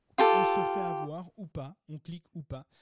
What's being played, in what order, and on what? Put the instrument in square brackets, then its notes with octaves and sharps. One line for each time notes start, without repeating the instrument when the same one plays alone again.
[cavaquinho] F4 G4 A4